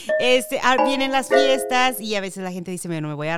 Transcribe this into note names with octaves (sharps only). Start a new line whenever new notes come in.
D#5
D#4 C5 D5 G#5 B5
E4 G#4 C5 E5 F5